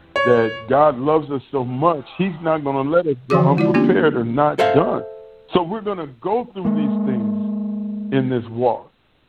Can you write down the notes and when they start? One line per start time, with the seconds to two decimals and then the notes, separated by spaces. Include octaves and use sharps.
0.16 C#5
3.30 D3 E3 F3 F#4 D6
3.57 G#3 E4 F4 D5
3.74 A#3 B3 C#4 D4 F4 G4
4.59 A4 C5 E5 F5
6.65 G#3 A#3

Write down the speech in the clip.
That God loves us so much, He's not going to let us go unprepared or not done. So we're going to go through these things in this walk.